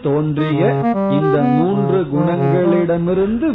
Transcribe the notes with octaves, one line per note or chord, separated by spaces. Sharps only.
D#4
C#3
A#3
G3
G4
B3
C#3
F3
C#3
G3